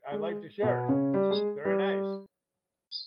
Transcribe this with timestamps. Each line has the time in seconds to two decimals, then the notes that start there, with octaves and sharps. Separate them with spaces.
0.12 G#3
0.63 B2 B3
0.88 C#3 C#4
1.14 G3 G4
1.31 G#3 G#4
1.65 G3 G4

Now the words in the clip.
I, I like the shirt. Very nice.